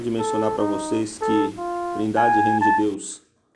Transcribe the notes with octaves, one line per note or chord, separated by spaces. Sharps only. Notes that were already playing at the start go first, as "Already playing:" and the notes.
A4
D#4
A4
F4
G#5
A5